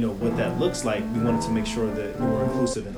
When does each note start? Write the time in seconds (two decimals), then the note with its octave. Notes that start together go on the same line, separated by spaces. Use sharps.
0.21 E3
0.31 B2 F3
0.62 D4
0.94 A3
1.14 D3
1.25 E2 E3
1.56 A3
1.88 D4
2.14 D3
2.20 C3 C4
2.38 C3
2.43 B2
2.51 C4